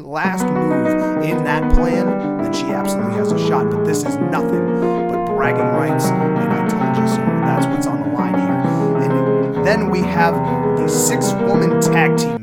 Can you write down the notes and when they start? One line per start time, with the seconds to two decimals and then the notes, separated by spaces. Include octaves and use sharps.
0.24 F#3
0.40 B3
0.55 F#4
0.70 D#4
0.85 D#4
1.01 D#4
1.16 D#3
1.31 B3
1.47 D#3
1.62 B3
1.77 B3
1.93 G3
2.08 G3
2.23 D3
2.39 E4
2.54 E4
2.69 G3
2.84 G3
2.99 A2
3.15 G#3
3.31 E3
3.45 G#3
3.61 A2
3.75 G#3
3.91 D3
4.06 C#4
4.21 F3
4.37 A#3
4.53 F3
4.68 A#3
4.82 F4
4.98 F4
5.13 F4
5.29 G#3
5.44 B2
5.59 B2
5.74 D#3
5.89 C3
6.04 F#3
6.20 D#3
6.36 A#3
6.51 F#3
6.66 A3
6.81 C3
6.97 A3
7.12 A3
7.27 E3
7.42 C3
7.57 C#4
7.73 D3
7.88 D3
8.04 D3
8.19 F#3
8.34 C#4
8.49 C3
8.64 E3
8.79 G#3
8.95 C3
9.10 C4
9.26 G#3
9.41 C#3
9.56 E2
9.72 F#3
9.87 F#3
10.02 E2
10.17 E2
10.33 C3
10.48 B3
10.63 G#3
10.78 D#3
10.94 B3
11.09 C3
11.24 G3
11.39 A#3
11.54 E3
11.70 A#3
11.85 E3
12.01 A#3
12.16 A#3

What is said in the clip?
last move in that plan, then she absolutely has a shot. But this is nothing but bragging rights, and I told you so. That's what's on the line here. And then we have the six woman tag team